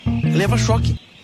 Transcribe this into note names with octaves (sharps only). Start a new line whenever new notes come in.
D1 A#3
D#3 A#3
A#1 A#2 F3 A3
A1 D#2 A#2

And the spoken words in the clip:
Leva choque.